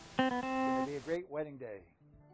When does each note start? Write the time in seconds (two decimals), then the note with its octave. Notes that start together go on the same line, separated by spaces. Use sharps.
0.19 C4
0.31 B3
0.43 C4